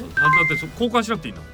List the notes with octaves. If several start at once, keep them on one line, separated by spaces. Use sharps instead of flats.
G6
C6
C7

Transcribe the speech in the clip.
そうそうあだってそ交換しなくていいんだもん。